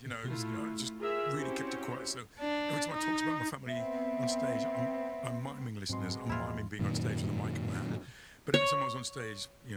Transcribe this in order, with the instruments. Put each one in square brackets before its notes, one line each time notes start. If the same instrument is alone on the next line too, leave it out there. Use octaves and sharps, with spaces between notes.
[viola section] A3 E4 F4
F4 G#4 A#4 E5
C4 C#4 E4 F#4 G4 C5
[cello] D4
D#4
[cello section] B3 C4 [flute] E5
[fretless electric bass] G#2 F#3 [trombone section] B2 G#3 [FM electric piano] C4 C6
[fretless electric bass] E2 G#2 F3 [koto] E4 F4
[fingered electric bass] F#2 A#2 D#3
[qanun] C#5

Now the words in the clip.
You know, it's, I just really kept it quiet. So every time I talked about my family on stage, I'm I'm miming listeners. I'm miming being on stage with a mic in my hand. but every time I was on stage, you